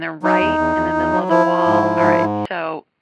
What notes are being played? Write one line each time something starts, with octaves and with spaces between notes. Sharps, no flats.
F#3 D#4
E2
E2
E2
E2
F#3
F3 E4
F3
G#2
F3
G#2
G#2